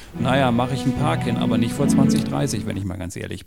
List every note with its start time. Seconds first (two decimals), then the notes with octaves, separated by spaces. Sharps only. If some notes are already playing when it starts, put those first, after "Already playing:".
0.12 F#2 E3 B3
0.53 B3
0.93 E2 B2 F#3
1.73 F#2 C#3 E3 A3